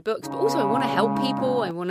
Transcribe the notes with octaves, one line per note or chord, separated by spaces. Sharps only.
C#3 D#4
B3
A#2
G#3
D#4
A#2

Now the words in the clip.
books, but also I want to help people, I want